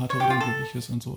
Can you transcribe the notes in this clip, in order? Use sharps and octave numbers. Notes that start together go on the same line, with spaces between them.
C#5
G4
F4
A4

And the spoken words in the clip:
hatte oder ein glückliches und so.